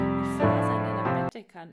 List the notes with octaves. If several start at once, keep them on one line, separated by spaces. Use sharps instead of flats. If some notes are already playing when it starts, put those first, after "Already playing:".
Already playing: F2 C3 G3
A2 F3 A3 D4
C3 F3 C4